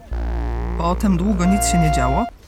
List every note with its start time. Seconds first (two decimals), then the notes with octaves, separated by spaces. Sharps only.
0.11 A#1
1.42 F5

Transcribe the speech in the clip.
Potem długo nic się nie działo,